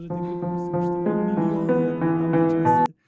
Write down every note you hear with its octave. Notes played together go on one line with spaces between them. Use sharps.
F3
F3
F3
G#3
E3
B3
E3
E3
B2